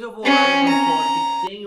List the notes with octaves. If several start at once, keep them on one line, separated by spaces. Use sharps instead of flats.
C4 C#4
A#5